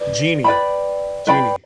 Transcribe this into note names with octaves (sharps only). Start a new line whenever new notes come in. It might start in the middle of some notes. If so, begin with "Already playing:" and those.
Already playing: B4 D5
B4 D5 G5 B5
B4 D5 G5 B5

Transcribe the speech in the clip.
Jeanie. Jeanie.